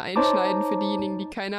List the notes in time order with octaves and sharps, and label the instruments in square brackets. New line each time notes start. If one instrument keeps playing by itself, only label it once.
[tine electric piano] D#4 C5 C#5 A5 A#5 D6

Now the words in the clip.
einschneiden für diejenigen, die keine